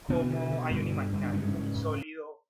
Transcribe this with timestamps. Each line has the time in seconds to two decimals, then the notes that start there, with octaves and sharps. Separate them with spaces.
0.09 B2 D3 B3
0.30 D3
0.51 D3
0.71 G2
0.91 D3
1.12 G2
1.23 D4
1.33 G#2 C#3 C#4
1.54 G#2
1.75 G#2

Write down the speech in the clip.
como hay un imaginario muy sólido